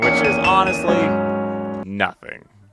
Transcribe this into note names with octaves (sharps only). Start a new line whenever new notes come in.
E2 D#3 A#3 C#4 C#7
D#7
E7
D#7
G#2 F#3 C#4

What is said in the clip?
which is honestly nothing.